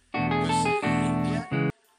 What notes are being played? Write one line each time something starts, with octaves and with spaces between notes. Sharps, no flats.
E2 B2 A3 D4 F#4
G#4
A4
G#4
E2 B2 A3 D4 F#4
C#3 E3 G#3